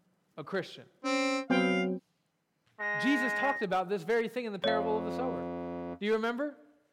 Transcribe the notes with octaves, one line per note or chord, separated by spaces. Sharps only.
C4 C#4
F#3 B3 C4 F5 G5
G#3 A#6
F2 C#5 F5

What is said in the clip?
a Christian. Jesus talked about this very thing in the parable of the sower. Do you remember?